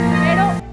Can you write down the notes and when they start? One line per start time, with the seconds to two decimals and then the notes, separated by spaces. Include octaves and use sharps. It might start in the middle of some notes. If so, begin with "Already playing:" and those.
Already playing: A2 F3 A#3
0.11 D#5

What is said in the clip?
Pero